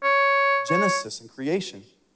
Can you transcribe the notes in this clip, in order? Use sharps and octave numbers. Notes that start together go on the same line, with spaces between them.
C#5
C#5